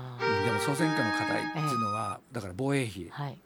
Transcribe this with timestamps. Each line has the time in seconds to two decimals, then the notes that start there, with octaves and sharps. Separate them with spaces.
0.19 G4 A#4
0.77 D#4 G#5
1.57 D#6